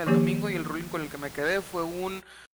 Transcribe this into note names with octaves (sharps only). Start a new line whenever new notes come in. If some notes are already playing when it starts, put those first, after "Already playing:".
D#3 F3 A#3 G4 C#5